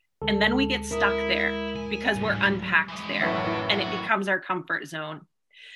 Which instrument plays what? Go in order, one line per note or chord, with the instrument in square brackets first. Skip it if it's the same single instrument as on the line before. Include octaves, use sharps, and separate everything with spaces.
[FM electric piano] D2 G#3 [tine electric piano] A4
[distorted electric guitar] E4 [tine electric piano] A#4 D#6
[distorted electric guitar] G#5
A2 G3
[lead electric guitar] E3 G#3
[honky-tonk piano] A1 F#2 A2 [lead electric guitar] D4 F#5 [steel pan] B4 C#5 E5
[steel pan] E4
[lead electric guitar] F2 F#4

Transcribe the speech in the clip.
And then we get stuck there because we're unpacked there and it becomes our comfort zone.